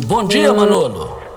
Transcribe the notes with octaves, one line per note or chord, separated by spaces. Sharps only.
G#3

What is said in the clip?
Bom dia, Manolo.